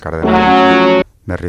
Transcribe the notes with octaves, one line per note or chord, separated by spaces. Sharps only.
F#3 A3
C#4
F3